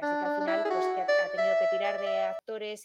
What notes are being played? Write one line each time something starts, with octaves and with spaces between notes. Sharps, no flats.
D4
D4
D4
E4
G#4
F#4
D5
E5
D5
D5
E5